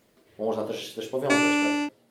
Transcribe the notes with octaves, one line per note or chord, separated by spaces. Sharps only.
D4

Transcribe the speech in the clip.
Bo można też, też powiązać, tak?